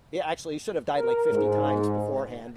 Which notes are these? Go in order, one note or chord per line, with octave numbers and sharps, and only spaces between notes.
A#4
G#2